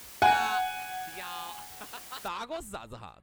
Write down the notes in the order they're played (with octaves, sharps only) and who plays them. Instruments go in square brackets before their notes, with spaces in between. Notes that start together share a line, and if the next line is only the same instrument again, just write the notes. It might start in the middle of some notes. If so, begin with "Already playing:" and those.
[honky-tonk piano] F#5 [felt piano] G#5